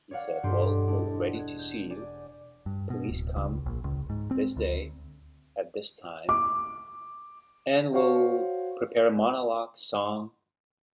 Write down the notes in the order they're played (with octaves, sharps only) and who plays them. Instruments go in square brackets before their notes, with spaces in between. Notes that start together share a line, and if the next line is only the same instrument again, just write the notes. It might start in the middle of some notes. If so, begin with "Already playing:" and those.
[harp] C#5 D5 F5 F#5
E1 G2 G4 A4 C6 C7
G#3 D4 E4
F#6 G#6
G6
D5 G#5
[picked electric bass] G2
B2
D1
C#2
A#1
C#2
G#2
C4
D2
[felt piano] D6
[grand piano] F#4 C5 C#5 F5 C#6